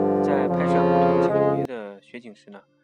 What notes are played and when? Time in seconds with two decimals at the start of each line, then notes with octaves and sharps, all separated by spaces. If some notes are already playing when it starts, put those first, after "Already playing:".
Already playing: G2 D3 F3
0.47 F2 C#3 F3
1.28 F2 C#3 F3 G#3